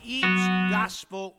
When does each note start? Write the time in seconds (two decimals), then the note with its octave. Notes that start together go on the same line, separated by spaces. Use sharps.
0.23 F#3 B3 F#4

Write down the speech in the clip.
each gospel